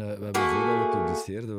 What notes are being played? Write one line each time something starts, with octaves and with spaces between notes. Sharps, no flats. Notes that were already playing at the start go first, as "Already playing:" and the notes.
A3 A#3 F#4 G#4